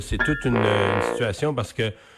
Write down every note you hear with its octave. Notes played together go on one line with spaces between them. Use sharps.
F6 G#6 A6
A#1 G4 B4
A#4 B4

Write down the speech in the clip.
C'est toute une, une, situation parce que